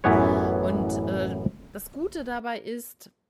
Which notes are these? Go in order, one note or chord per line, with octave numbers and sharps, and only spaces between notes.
A1 F#2 E3 B3 B4 C#5